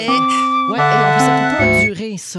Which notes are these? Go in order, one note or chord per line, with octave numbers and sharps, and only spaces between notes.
C4 D6
D3 E5 F#5 A5 D6
C4 F#6
D2 G#2 C#7